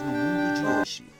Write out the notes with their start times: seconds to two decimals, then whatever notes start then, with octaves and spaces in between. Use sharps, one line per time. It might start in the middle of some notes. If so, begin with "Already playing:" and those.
Already playing: D4 G4
0.14 G5
0.38 G5
0.63 G#3 D4 G4 C5